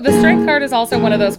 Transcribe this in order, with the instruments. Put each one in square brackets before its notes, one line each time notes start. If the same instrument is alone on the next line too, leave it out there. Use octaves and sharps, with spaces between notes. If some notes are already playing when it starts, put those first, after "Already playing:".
[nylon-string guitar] C3 F3 A#3 E4 G#4
C3 F3 A#3 E4 G#4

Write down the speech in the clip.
the strength card is also one of those